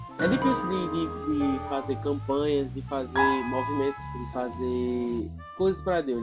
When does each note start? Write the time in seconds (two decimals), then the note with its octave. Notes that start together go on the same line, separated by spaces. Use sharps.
0.19 G#1 D#2 D#3 F#3 C#4 C5 F#6 G6
0.42 B3 G#4 A#4 B5 D#6
1.40 D4 A4 D5 G5
3.16 G#5 B5 G#6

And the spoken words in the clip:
é difícil de, de, de, fazer campanhas, de fazer movimentos, de fazer coisas para Deus,